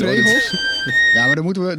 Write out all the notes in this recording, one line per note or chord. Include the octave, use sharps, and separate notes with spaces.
A#6
G6
A#6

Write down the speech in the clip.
hoor. regels. Ja, maar dan moeten we.